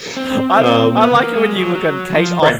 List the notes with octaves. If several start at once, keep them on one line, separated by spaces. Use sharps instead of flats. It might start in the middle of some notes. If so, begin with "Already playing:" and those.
C4
C4
B3
A#3
G#3
F#3
F#3
F3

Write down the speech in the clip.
I, Um, I like it when you look at Kate French.